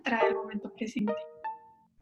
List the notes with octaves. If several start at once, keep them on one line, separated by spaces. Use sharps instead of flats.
G4 A4 A#4 D#5 G#5
A#4 D#5
A5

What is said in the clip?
trae al momento presente.